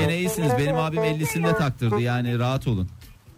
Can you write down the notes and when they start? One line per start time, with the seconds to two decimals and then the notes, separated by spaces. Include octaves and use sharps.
0.02 D3
0.25 A3
0.42 A3
0.49 B3
0.66 C#4
0.73 B3
0.96 A3
1.43 A3
1.91 G#3